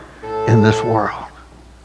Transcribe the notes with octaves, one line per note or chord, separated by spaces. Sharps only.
A2 A4